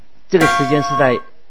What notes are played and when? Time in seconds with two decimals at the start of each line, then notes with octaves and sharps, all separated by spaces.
0.41 F5 C#6 G6 B6 D7